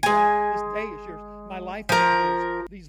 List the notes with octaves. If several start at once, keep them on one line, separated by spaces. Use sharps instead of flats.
G#3 G#5
F3 A#4